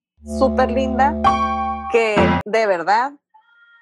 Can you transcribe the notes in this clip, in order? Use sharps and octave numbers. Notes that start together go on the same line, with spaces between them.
D2
G5 C#6
G1 F2 G#3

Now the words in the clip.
súper linda que de verdad